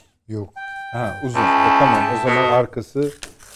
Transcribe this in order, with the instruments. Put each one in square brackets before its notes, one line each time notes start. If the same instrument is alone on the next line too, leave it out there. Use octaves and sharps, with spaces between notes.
[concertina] G5
[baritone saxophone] C#2 [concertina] E5 G5 A5
[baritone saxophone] B2 [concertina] A4 D#5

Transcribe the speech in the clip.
Yok. ha, uzun. E tamam o zaman arkası